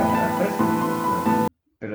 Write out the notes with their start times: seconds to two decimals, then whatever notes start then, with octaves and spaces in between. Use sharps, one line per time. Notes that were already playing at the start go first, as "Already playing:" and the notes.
Already playing: A2 E3 B3 G5
0.10 B5
0.15 A5
0.37 B5
0.59 A2 E3 B3 C6
0.81 C6
1.04 B5
1.26 A2 E3 B3 A5